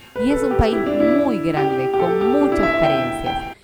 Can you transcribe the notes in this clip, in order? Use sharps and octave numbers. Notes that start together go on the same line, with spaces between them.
B4
A4
G4
E4
D4
E4
G4
G4
A4
G4
D4
E4
E5
G5
G5